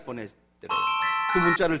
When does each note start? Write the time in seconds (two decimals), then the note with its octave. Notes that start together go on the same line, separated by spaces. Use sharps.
0.69 A5 C6 C#6 E6 E7 G7
0.87 D7 G7
1.00 A5 E6 A6 B6
1.29 G#5 E6 F#6 A6 B6 D7
1.41 C#6 E6 F6 A#6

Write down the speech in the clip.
보내더래요. 그 문자를